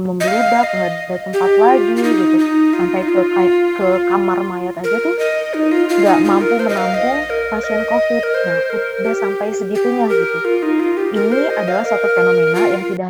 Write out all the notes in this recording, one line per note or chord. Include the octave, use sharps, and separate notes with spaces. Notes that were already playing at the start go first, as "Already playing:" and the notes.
D#5
F5
D#5
G4
F4
F4
D#4
D#4
F4
D#4
F4
A#4
D#5
D#4
F4
F4
D#4
F4
A#4
C5
D#5
F5
D#5
A#4
D#5
A#4
C5
A#4
G4
G4
A#4
F4
D#4
F4
G4
A#4
C5
D#5
F5
A#4
F4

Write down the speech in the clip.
membludak, nggak ada tempat lagi gitu. Sampai ke ke kamar mayat aja tuh nggak mampu menampung pasien COVID. Nah, udah sampai segitunya gitu. Ini adalah suatu fenomena yang tidak